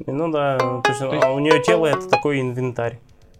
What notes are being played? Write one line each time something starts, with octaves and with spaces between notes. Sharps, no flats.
C4
G#4
E5
B4
A3
F#3
G#5